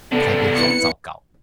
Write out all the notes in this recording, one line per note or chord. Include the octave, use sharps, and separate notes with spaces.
C3 B3 D4 A4
E4 B4 C#7